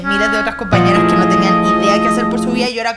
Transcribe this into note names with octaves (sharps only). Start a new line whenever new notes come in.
C#4
A#2 F3 D5 D#5 F#5
A3 E4 G#4